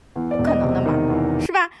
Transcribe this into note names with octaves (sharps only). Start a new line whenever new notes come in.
E2
D5
E1
D#5
C3
D#3
E2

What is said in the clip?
不可能的嘛，是吧？